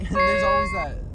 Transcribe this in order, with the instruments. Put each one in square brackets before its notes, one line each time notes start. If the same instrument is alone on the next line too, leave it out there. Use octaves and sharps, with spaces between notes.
[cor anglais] C#5 [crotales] C#6 C7